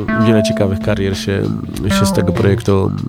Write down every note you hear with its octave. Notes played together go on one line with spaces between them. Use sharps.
A3
G3
F3
A#2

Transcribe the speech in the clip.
wiele ciekawych karier się, się z tego projektu